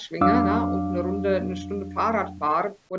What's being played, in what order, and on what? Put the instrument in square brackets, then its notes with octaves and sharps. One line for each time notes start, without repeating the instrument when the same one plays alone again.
[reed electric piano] F2 F#3 D4 F5 D6 E6